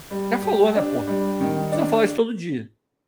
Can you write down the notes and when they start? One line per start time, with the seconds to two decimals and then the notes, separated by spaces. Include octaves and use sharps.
0.11 G3
0.42 G4
0.75 D4
1.07 G3
1.41 D#3
1.72 D4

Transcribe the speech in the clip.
já falou, né, porra? Precisa falar isso todo dia.